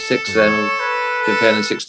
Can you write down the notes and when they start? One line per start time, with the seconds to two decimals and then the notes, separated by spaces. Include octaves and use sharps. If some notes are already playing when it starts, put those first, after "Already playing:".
Already playing: A4
0.37 C#5
0.80 B4
1.22 A4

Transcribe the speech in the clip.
six of them have been playing in Six